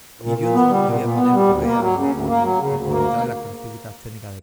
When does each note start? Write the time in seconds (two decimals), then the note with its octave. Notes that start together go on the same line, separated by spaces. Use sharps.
0.22 A#2
0.37 A#2
0.52 B3
0.69 G3
0.84 A#2
1.00 A#2
1.16 B3
1.33 G3
1.47 D2
1.63 A#3
1.79 F#3
1.95 C#3
2.11 D2
2.27 A#3
2.43 F#3
2.59 C#3
2.74 D2
2.90 A#3